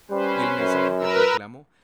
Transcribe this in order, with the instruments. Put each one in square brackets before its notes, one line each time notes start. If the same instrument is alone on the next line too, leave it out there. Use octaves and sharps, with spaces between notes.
[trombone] G3 [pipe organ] C#4 B4 C5
[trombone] F#2
[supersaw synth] A#4 B4 [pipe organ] E6